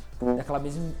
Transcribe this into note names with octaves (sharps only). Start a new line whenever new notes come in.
B2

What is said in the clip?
Daquela mesma.